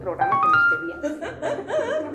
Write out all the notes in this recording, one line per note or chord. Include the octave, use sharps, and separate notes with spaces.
G5
C#6
D#6
F6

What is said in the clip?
programa que nos pedían.